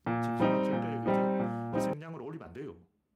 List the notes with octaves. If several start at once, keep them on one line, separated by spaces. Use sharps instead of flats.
A#2
G3 C4 D#4
A#2
G3 C4 D#4
A#2
G3 C4 D#4